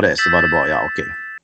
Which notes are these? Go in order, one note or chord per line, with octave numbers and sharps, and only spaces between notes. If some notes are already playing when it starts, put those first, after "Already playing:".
E6 G6 A6 B6 E7 F#7